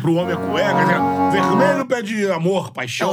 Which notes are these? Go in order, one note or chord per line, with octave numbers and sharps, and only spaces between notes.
F#2 A#3
A#3
G#3
C#3 F#3
A#3
F#2 C#4
C#4
C#3 F#3 F#4
D#4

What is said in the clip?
Pro homem a cueca. assim, vermelho pede amor, É, paixão.